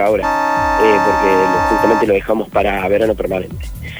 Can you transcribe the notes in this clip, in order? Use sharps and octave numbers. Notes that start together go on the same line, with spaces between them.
C#4 D#4 A5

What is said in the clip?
ahora, eh, porque lo- justamente lo dejamos para verano permanente.